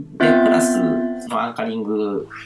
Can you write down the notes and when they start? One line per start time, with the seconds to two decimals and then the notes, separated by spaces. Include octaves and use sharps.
0.20 B3 C4 F4 E5 G6 A6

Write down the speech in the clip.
でプラスのアンカリング